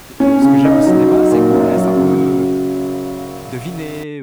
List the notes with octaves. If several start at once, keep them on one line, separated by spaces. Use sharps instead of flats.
C#4
C#3
D#4
F#3
D#4
A#2
F#2
F#3
C#3